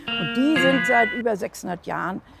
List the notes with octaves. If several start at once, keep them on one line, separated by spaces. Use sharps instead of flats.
A#3
F3 G#6 C7 F7
B4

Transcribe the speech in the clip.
Und die sind seit über 600 Jahren